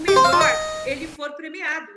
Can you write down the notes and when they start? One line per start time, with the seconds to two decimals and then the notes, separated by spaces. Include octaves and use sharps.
0.08 G4
0.16 C5
0.25 F5
0.33 F4
0.41 D#5